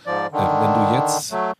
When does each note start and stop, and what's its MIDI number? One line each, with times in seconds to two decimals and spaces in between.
0.06 0.27 44
0.06 0.27 53
0.06 0.27 74
0.32 1.18 50
0.32 1.18 51
1.31 1.51 54
1.31 1.51 57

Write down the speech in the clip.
Wenn du jetzt